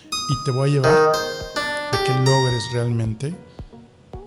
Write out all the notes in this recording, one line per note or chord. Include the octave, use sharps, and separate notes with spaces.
D#6
D#3
C5
D4
G4
A#5